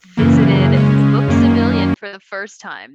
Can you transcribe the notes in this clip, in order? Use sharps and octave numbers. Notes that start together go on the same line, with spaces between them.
F#2 C#3 E3 A#3
C#3 G#3 C#4
F#2 D#3 A#3 C#4